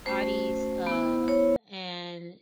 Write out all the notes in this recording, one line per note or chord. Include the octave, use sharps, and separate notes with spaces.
A3 C#4 F#4 C5
B3 E4
C#5